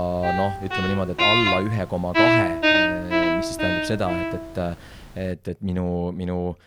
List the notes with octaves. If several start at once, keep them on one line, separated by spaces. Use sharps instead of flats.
G4
F#4
F4
E4
D#4
E4
D#4
E4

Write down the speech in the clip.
noh, ütleme niimoodi, et alla ühe koma kahe, äh, mis siis tähendab seda, et, et, et, et minu, minu